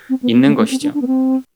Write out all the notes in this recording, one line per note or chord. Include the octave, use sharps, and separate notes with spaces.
C4
B3
B3
A3
A3
C4
D4
D4
B3
C4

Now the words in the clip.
있는 것이죠.